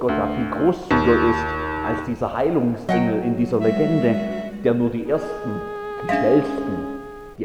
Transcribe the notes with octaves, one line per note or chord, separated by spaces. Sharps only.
D2
D#2
F#3 D#5 F#5 G5
G3 G#3 F#4 E5
G#4
G#3 C#4 D4 E5 F5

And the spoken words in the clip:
Gott da viel großzügiger ist als dieser Heilungsengel in dieser Legende, der nur die Ersten, die Schnellsten, die